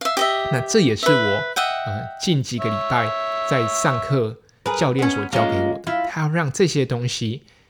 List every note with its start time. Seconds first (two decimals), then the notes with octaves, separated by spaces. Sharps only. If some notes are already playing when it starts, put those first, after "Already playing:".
0.01 E5 F5
0.17 G4 D#5 E5
1.03 B4 E5
1.56 D#5 E5 F#5 G5
2.59 C#5 E5
4.66 G#4 A#4 B4
4.99 B3 C#4
5.33 G#3 A#3 C#4 F4
5.87 E4 F4